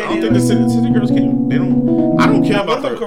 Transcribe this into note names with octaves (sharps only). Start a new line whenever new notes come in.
A#3 E4
B2 B3
A#3
B2 A#3
C#3 B3
A#3 C#4
A#3 B3
C#3 B3
A#3 B3
C#3 E4
D#4
E3
B3
C#4
C#3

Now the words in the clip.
I don't think the like- city, city girls can't. They don't. I don't care about them the.